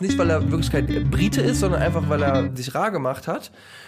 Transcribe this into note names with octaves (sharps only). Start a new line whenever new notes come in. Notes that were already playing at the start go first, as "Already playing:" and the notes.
F#2 C#4
F#2
A#2 C#4
C2
A#2 D4
C2 D4
C#3
C#3 D4
C#3 C#4
D4
C#2
D3
F#2
D3
F#2
D4
C3 C#4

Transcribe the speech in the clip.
Nicht, weil er in Wirklichkeit Brite ist, sondern einfach, weil er sich rar gemacht hat.